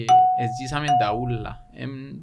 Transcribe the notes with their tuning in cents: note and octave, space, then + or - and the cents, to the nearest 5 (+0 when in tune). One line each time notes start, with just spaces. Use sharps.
F#5 +0
F#5 -40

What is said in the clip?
ζήσαμε τα ούλα.